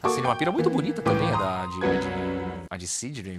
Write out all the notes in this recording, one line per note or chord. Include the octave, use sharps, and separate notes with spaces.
A#3 F#4 A4 C#6 D6
G5
E3 A#3 B3
C#2 A2 E3 B4 G5 D6
A#5 C6 D#6
C2 F#2 B3 F#4 B4 G#6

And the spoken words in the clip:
Acende uma pira muito bonita também, a, da, de, de, a de Sydney.